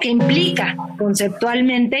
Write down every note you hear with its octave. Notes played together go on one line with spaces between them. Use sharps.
D#3 F3 C4 C#5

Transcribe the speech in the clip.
que implica conceptualmente,